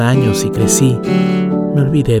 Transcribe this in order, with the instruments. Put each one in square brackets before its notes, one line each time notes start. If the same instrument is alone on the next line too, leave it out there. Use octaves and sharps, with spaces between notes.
[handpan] E3 B3 D4 [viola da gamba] G3
[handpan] F#3 A3 E4 A4 [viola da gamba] G3
[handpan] D3 A3 D4 G4 [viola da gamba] F#3
[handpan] A3 D4 F#4 A4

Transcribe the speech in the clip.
años y crecí, me olvidé